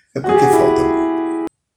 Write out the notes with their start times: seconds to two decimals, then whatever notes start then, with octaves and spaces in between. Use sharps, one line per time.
0.24 F#4
0.29 G#4
0.34 G4
0.43 F#4
0.53 E4